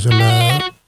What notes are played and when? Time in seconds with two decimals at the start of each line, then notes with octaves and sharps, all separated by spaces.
0.11 F#4
0.20 G4
0.30 F#4
0.41 F4
0.50 F#4
0.60 F#4